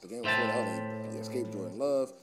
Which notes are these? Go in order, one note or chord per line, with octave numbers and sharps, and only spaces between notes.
A2 C5 E5 G5 A5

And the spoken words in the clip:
The game before that, oh, they escaped Jordan Love.